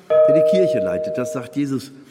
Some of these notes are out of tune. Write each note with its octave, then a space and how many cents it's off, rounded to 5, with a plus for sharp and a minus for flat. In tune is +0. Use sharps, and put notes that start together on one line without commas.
A#4 +5 D#5 +0